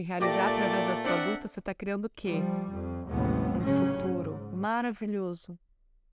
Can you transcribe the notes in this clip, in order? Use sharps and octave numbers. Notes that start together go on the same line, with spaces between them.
A#2 A3 G4 D5 D6 A#6
C4 D4 A#4 E5 F#5
F3 G3
F2
A1 D#2 C3 F#3 G#3 B3
G2 C#3 F#3 C#4
G#2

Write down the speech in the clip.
realizar através da sua adulta, você está criando o quê? Um futuro maravilhoso